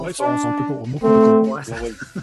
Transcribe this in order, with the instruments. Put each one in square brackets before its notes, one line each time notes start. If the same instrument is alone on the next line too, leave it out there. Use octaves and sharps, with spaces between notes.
[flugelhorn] D4
[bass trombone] A3 [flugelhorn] C4